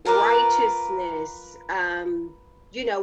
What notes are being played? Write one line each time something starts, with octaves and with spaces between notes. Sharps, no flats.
F4 A#4 B4 D6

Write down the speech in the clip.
righteousness, um, you know